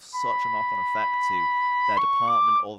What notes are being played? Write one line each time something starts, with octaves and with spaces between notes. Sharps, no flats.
B5
C#6
D6